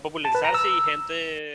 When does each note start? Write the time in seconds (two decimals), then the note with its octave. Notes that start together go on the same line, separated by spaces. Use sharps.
0.25 A5
0.35 B4
0.45 A#5
0.54 E6